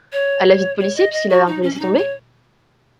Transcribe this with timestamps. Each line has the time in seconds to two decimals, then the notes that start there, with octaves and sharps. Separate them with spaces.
0.12 C#5
0.79 C#5
0.96 D#5
1.13 D#5
1.29 F#4
1.46 D#4
1.63 C#4
1.74 C#4
1.79 D#4
1.97 C#5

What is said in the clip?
à la vie de policier, puisqu'il avait un peu laissé tomber.